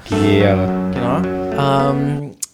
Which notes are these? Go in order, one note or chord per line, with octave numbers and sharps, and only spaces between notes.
F#2 A3 A4
F#3
F#2
F#2
F#3
A3
B3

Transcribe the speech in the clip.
Gagger. Genau. Ähm,